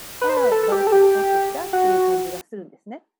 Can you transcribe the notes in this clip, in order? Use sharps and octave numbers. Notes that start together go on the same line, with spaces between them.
B4
C5
B4
A4
A4
G4
A4
G4
F#4